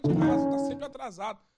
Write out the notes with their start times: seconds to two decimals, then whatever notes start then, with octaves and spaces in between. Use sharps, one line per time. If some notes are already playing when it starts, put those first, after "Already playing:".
0.04 D3
0.10 F3
0.16 D#3
0.22 D#4
0.28 C#4